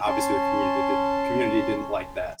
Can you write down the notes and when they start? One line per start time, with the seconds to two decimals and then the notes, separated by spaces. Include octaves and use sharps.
0.07 C#4 A5 C6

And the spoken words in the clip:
Obviously, the community didn't community didn't like that.